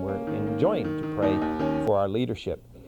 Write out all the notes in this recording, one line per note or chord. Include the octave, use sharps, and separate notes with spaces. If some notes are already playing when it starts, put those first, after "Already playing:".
Already playing: C#4
A#3
D#3
A#3
D#3
D#3
D#3
D#2 D#4
D#2
D#3 C#4